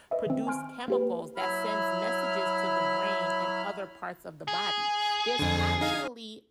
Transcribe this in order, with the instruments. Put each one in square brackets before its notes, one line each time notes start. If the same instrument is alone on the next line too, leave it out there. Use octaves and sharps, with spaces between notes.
[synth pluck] B4 D#5 E5
D#3 C4
G#5 C6 F6 D7
A#3 G4 B4
[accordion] F#3 E4 B5 F6
[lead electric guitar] G#4
[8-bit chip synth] F2 D3
D#4 F5